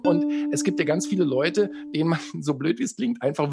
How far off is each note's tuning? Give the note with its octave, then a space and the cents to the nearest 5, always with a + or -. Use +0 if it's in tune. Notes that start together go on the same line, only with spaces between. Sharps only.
D4 +5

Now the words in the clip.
Und es gibt ja ganz viele Leute, denen man, so blöd wie es klingt, einfach